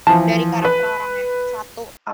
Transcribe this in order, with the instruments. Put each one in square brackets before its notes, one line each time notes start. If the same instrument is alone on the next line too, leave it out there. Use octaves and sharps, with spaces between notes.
[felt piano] E3 F3 [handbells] A5
[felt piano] B4